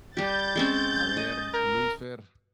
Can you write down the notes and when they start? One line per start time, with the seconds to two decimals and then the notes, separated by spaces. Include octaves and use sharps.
0.17 G3 G4 G6 A6
0.56 G#3 C4 C#4
1.17 D#5
1.54 A#4